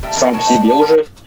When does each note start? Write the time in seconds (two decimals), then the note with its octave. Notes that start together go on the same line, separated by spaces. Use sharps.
0.03 A2 G3 A#3 E5 G5
0.16 B2 D#3 E3 B3 D#4 A#4
0.33 B2 F#3 G#3 A#4 C#5 A5
0.45 C5 C#5 D#5 F#5
0.61 D4
0.78 B3 A#4